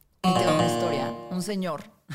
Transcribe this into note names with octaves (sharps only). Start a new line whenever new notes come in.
F#3
A#2
D#3
A#2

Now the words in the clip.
ahí te va una historia. Un señor,